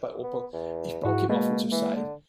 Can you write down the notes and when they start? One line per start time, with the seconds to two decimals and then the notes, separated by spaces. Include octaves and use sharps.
0.23 B3
0.53 E2
1.05 G#2 E4 F#4 G#4
1.29 B2 G#3 A#3
1.72 E3
1.95 D3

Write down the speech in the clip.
bei Opel, ich brauche ihn auf unserer Seite